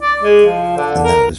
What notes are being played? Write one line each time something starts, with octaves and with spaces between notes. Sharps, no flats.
D5
G#3
F3
D3
A#4